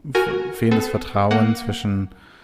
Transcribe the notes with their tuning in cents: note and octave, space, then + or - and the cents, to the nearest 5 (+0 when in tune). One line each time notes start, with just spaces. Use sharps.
F#4 +0 A#4 +0 G#5 +0
B3 +40 A4 -20
A#3 +0 F#5 +10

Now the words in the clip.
fehlendes Vertrauen zwischen